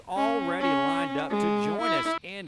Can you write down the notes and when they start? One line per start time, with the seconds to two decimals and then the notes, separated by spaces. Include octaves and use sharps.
0.17 C#4
0.60 C#4
1.30 G#3
1.81 E4